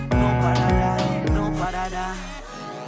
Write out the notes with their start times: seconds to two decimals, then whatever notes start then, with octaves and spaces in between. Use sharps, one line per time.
0.11 B2
0.39 B2
0.67 F#3
0.96 D#4
1.24 D#3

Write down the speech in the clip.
No parará, no parará.